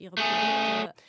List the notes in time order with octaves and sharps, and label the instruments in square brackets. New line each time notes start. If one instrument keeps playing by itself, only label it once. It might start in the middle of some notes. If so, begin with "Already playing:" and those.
[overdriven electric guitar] A3 G#4